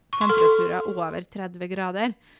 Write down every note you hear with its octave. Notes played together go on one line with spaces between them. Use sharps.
C#6
C6
A4
C6